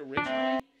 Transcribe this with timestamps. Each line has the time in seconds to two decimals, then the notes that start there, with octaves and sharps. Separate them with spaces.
0.17 D4
0.26 C4 E5